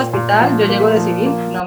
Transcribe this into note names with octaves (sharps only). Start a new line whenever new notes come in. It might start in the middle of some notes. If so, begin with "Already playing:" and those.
Already playing: A#2 A#3
A#2
F3
A#3
F3
A#3